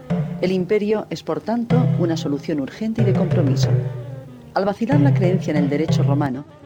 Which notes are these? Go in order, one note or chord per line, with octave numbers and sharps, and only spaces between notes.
D3 F3
C3 E3
B2 D3
D3 F3
B2 D3
C3
B2 D3
C3 E3
D3 F3
D3 F3
C3 E3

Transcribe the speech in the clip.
El imperio es, por tanto, una solución urgente y de compromiso, al vacilar la creencia en el derecho romano,